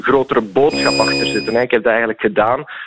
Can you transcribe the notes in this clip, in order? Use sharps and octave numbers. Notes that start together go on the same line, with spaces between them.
C#2 D#7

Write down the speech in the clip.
grotere boodschap achter zitten. Hè. Ik heb dat eigenlijk gedaan